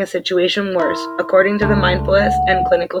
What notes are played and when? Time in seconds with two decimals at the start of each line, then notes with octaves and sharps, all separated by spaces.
0.80 E4 A#4 C6
1.62 C#2 A3 D4
2.20 F#5